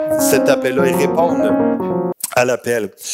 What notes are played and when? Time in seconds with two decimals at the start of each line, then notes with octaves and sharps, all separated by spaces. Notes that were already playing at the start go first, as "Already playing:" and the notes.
Already playing: D#4
0.10 D#4
0.19 C#4
0.33 C4
0.79 F3
0.94 F#3
1.09 A#3
1.19 C4
1.29 C#4
1.39 D#4
1.49 C#4
1.59 A#3
1.80 F#3
1.90 F3